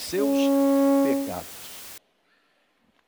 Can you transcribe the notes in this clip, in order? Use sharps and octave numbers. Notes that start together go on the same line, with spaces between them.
C#4